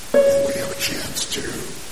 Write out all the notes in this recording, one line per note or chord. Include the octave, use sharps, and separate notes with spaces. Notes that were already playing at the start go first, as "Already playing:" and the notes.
C#5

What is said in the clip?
where we have a chance to